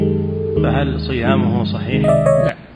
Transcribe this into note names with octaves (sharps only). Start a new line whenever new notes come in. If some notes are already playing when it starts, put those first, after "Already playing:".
Already playing: F#2 D#3 G#3 G4 A4
D#2 D#3 G#3
G2 D3 F3 G#3
C#2 C3 D#3 G#3
D#5
D5 E5
C#5 D#5